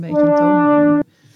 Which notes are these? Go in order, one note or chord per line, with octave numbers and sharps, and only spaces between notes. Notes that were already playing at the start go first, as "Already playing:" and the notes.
D4